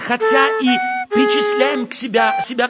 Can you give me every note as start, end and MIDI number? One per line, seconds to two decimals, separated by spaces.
0.20 0.61 69
0.66 1.03 78
1.11 1.79 68
2.17 2.42 79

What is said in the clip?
хотя и причисляем к себя, себя